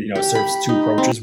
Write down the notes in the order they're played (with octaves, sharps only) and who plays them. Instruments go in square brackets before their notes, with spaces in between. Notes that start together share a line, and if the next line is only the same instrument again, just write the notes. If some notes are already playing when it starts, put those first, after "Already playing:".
[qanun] G4
B5
D#4
C4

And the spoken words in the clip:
you know serves two approaches: